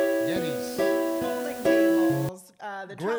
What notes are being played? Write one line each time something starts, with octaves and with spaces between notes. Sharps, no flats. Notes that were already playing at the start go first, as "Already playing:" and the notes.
Already playing: E4 G4 C#5 E5
B3
E4 G4 C#5 E5
B3
E4 G4 C#5 E5
C#3